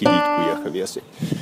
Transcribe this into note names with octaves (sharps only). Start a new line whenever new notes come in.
D4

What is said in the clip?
die elite koe gewees het.